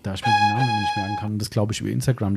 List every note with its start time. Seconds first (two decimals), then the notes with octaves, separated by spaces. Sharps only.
0.24 G#5
0.58 G#5